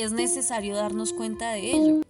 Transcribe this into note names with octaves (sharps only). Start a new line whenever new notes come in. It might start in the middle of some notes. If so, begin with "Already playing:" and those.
F4
D#4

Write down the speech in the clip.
es necesario darnos cuenta de ello.